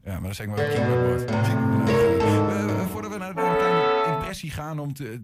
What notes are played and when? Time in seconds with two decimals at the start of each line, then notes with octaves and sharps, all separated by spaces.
0.57 D3
0.76 B2
1.28 A2 C3
1.87 E4 A#4 C#5
2.20 G#2 A4
2.69 F#2
3.37 B3 C#4 A4 E5